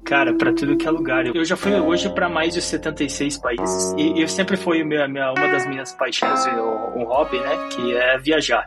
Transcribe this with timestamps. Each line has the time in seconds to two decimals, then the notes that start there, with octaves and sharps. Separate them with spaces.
0.02 E4
1.63 F2 C#4 D#5
3.58 F#2
5.36 F#4
6.22 C4
7.14 C#4 C#5 D#5